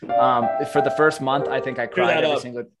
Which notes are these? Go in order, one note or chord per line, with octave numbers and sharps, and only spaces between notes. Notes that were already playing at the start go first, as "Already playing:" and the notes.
D5 F5
E5 G5
E5 G5
C5
G4 A#4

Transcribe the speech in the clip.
Um for the first month i think i cried every single